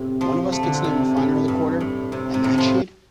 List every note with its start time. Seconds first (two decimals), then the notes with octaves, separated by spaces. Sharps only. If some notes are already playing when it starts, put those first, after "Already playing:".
Already playing: A2 C3
0.21 F3
0.52 A3
0.63 D3
0.74 C3
0.84 C3
1.17 A2
1.48 G2
1.80 A2
2.12 C3
2.34 C3
2.44 A2
2.58 F3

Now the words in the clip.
one of us gets named Refiner of the Quarter, and that shit